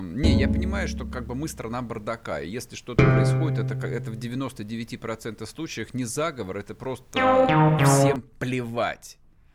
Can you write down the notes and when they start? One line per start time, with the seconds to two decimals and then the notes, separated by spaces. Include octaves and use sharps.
0.23 C#2 F#2 A2 G#3
2.99 C3
7.16 C4
7.49 D#3
7.79 C#3